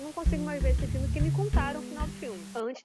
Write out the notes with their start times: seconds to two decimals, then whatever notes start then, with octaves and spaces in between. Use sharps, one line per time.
0.26 F3
0.61 C2
0.78 D2 G#2
1.20 C#3
1.53 G#3 B3
2.00 G3